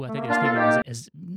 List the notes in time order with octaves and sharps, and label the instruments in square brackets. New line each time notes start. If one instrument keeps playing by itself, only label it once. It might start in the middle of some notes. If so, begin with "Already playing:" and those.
[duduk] A3
A#3
[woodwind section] D4 F4
F4 A4
D#4 G4